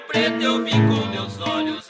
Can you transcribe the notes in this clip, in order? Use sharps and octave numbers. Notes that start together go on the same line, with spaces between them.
A#3 E4 A4
E2 A2 C#3
G2
D#4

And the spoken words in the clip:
Preto eu vi com meus olhos